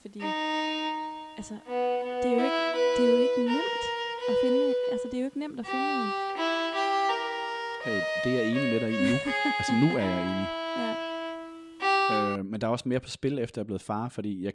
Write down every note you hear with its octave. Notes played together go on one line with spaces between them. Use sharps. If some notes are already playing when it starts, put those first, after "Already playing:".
D#4
B3
B3
E4
B4
A#4
B4
G4
E4
G4
A#4
D#5
C#5
C#5
G#4
E4
G4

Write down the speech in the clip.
Fordi, altså, det er jo ikke, det er jo ikke nemt at finde, altså det er jo ikke nemt at finde en. øh, det er jeg enig med dig i nu. altså nu er jeg enig. Ja. Øh, men der er også mere på spil, efter jeg er blevet far, fordi jeg